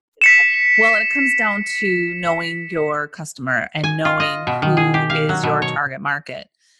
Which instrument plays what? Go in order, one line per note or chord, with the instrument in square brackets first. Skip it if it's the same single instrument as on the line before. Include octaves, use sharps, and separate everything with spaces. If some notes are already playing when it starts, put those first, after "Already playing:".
[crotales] B6 C#7 E7
[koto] G#5
F4
D#5
B2
D#3
G#4
G4
F5
F#3
B2
C#5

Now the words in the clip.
and touch them. Well, it comes down to knowing your customer and knowing who is your target market.